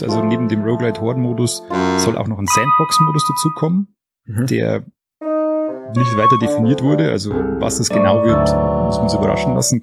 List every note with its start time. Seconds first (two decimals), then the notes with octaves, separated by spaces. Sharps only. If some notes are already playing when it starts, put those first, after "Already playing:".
0.08 F3 A3
1.70 F#2 F4
2.48 B5 D#6
5.21 D#4
5.68 C3
5.96 C#5
6.20 C#6
6.41 D3
6.62 F2
6.86 G2
7.31 C2 G#4 A4
7.90 G#2 A3 D5 C#6
8.28 D2 E3 F#3 E4 A4